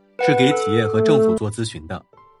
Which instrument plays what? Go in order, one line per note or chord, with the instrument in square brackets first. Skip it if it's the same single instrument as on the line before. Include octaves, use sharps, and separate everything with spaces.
[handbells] B4 F#5
A4
[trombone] A3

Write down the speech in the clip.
是给企业和政府做咨询的，